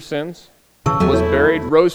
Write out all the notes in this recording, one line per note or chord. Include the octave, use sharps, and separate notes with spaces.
A2 C#3 E3 A5 C#6 E6
E2 F#3 A3 G#5
E4 C#5